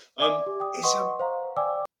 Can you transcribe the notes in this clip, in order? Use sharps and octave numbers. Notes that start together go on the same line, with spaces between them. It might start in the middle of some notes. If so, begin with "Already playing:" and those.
D5 E5 G#5 D6
G4
G5 D#6
B4 D#5 F#5 C6 C#6 D#6
C5 F5 A#5
D5 G5 G#5 D6 E6